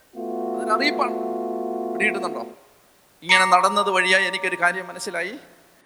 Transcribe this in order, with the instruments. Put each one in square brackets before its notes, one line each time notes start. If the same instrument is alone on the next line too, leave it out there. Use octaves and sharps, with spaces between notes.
[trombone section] A3 B3 F4 F#4
[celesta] A#5 D6 [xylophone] A#6 C7 C#7